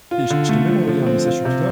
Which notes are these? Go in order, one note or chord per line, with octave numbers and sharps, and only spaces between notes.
F4
D3
A3
F3
F3
C4
F4
C3